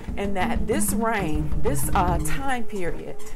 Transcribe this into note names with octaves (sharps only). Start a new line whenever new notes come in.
B3
B3
A#3
A3
G#3
G#3
D#3
D3
D3
C#3
D#3
D3
D#3
D3
D#3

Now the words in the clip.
And that this rain, this uh, time period,